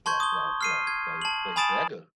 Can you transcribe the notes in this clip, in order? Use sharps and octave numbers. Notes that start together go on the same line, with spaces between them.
A5 C6 C#6 G6 G#6
D#6 G7
F6 C7 D#7
G#6
A5 F#7
G#5 B5 D#6 A6 D7 E7